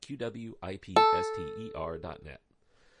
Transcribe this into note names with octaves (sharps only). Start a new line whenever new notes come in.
A4